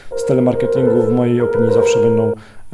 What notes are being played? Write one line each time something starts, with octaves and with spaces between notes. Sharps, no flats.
A#4 C5
A#4 C5
A#4 C5
A4 B4
A4 B4
G#4 A#4
A4 B4
A#4 C5
A#4 C5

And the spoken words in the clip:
z telemarketingu w mojej opinii zawsze będą e,